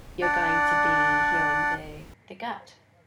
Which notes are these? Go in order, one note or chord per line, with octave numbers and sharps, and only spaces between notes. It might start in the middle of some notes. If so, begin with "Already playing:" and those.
D4 D5 F#5